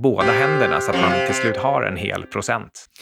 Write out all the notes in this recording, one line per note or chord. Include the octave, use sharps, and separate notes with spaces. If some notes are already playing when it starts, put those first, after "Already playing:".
C3 G4
F2 F3
C3
C3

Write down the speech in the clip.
båda händerna så att man till slut har en hel procent.